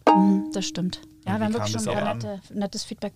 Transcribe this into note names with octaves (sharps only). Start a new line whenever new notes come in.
D#4 G#5 A#5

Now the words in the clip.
Mhm, das stimmt. Ja, wir haben wirklich schon das wieder auch an? nette, nettes Feedback